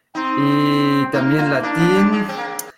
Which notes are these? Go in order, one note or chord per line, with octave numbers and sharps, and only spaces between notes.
C4 D#4
A#3 D#4
F4
D4 D#4
F3
G3
G#3
C4
A#3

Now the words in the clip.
y también latín